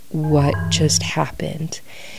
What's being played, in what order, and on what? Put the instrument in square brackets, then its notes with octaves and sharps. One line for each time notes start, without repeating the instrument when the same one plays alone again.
[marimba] E2
F#2
G2
G#2
E3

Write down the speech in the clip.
what just happened?